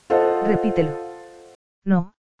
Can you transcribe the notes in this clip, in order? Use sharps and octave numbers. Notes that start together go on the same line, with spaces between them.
F4 A4 C5 D#5 F#5